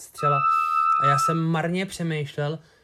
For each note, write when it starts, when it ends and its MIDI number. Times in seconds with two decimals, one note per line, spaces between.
0.20 1.37 87
0.20 1.37 88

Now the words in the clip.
střela. A já jsem marně přemýšlel,